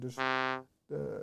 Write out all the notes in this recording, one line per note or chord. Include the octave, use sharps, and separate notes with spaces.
C3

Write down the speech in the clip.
Dus eh,